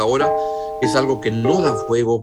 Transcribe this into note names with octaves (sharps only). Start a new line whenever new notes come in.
D4 A4 D#5 G5 C6
D#4
F4 G4 C5 D#5 G5 D6
A4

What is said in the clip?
ahora es algo que no da fuego,